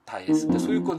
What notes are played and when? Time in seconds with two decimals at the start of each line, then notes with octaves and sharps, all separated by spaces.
0.28 D#3
0.49 F2